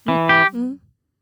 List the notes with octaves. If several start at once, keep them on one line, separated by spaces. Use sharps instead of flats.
E3
G4